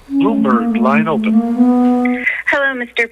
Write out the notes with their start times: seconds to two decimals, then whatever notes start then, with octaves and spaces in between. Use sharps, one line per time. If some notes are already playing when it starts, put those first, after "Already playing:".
0.09 C#4
0.29 A3
0.50 A#3
0.71 A3
1.12 A3
1.33 A#3
1.54 B3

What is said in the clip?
Bloomberg, line open. Hello, Mr.